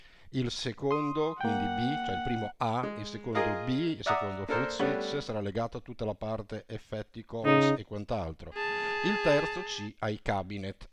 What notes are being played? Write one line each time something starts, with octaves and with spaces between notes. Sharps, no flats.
C6 D#6
A#3 F#5 G5
G#3
F4 G#4 A#4 D#5 F5
D5 E5 F#5 A#5 D6 D#6
A#3 D4 A4 A#4 C5
G3 A3 B3 C#4 D4
C#3 D#4
G#4 A5